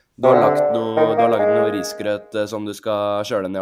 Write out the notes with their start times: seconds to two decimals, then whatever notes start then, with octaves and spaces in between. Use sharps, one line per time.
0.23 C3
0.33 D3
0.96 D#3
1.17 A#3
1.39 G#3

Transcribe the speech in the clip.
Du har, lagt noe, du har lagd noe risgrøt eh, som du skal kjøle ned